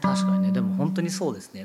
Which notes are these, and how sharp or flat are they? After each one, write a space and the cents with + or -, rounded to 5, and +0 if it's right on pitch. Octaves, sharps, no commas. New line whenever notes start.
F#3 +35